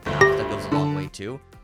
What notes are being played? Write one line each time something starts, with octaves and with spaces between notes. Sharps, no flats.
G1 D2
G4 A#6
D3 A5